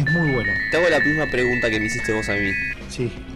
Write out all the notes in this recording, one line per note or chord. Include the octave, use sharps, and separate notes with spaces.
A6
C#7
A#6
B6
E7
A6
B6
E7
C#7
G#6
B6
D#7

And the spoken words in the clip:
es muy bueno. Te hago la misma pregunta que me hiciste vos a mí. Sí.